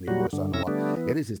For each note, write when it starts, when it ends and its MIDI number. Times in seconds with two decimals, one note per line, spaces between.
0.08 0.27 46
0.08 0.27 54
0.08 0.27 55
0.08 0.27 66
0.33 0.52 43
0.33 0.52 50
0.54 0.63 41
0.54 0.63 48
0.54 0.63 61
0.54 0.63 64
0.54 0.63 88
0.54 0.63 94
0.67 0.95 50
0.67 0.95 55
0.67 0.95 57
0.67 0.95 59
0.67 0.95 62
0.96 1.13 52
0.96 1.13 59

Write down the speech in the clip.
niin voi sanoa. Eli siis